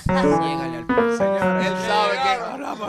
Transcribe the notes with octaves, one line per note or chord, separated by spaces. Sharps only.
F#3
D3
E3
B3
A#3
G3
F#3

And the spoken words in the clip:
próxima. Llégale al podcast. Señores, Él sabe que... hablamos